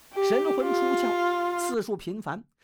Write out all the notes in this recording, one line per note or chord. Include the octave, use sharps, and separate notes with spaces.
G4
F4